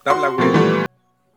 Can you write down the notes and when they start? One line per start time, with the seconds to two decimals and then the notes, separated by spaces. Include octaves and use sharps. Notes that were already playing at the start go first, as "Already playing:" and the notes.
0.10 F#4 C6
0.38 B2 F3 A3 A#3 C4
0.54 A#2 E3 F3 G3 A3 B3